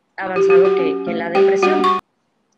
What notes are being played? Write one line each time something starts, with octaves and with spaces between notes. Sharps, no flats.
E4
G4
F#3 G4
F#4 F#5
C#4
A3
G3 G4 G5
G3 F#4 F#5
C#6